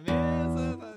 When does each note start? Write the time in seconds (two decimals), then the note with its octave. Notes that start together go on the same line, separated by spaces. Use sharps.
0.08 E2